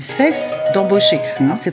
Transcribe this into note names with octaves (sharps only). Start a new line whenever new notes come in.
D#3 G#4
B4
B3 D#4 C#5
D#5
D#3 D#5
F#5
B3 D#4
B2 D#5
G#3 D#4
B2 F#5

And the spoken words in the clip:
cessent d'embaucher. Mmh. C'est